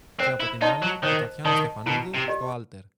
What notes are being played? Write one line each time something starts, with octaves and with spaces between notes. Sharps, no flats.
C4 C5
E4
D#4 D#5 A5 C6
F#3
D#3 C5
D#3 D#5 A5 C6
B2 E4
C3
G4 D#5